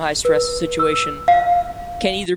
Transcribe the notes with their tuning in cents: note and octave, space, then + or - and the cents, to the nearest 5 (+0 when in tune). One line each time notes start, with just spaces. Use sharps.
B4 -25
E6 +10
F5 +5